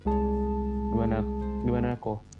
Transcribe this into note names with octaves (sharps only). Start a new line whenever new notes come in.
C2 G#3 G#4 A5